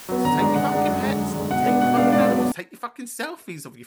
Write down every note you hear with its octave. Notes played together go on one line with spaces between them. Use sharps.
F#3 B3
D3 A#5
G#3 D4
D3 F#5
G#3 D4
F#2
D3 G#3
F#2
D3
G#3
B2 F#5
G#3 B3 D4
B2 F#5
G#3 B3 D4 F5
G#2 D5
F#3 B3